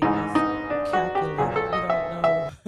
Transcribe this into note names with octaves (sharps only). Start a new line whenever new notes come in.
A1 G#2 E3 D#4
D#4
D4
F#4
G4
B1 A#2 F#3 G#4
A4
D#5
E5
E5